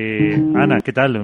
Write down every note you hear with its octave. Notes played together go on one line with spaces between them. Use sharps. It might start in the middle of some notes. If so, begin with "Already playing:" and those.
D#3
D#3
G3